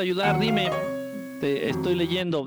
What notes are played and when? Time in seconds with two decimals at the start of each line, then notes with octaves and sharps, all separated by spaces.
0.23 D#2 D#3 F#3 F#5
0.48 F5
0.65 D#5
0.72 C#5
1.69 F2 D#3 F#3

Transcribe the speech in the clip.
ayudar? Dime. Te estoy leyendo.